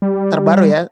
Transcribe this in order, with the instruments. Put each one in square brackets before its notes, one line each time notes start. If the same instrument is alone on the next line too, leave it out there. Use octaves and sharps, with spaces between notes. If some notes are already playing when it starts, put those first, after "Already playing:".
[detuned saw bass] G3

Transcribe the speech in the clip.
terbaru ya.